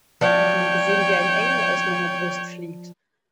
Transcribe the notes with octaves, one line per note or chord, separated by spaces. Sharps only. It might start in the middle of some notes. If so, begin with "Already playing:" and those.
F3 C#5 D5 G5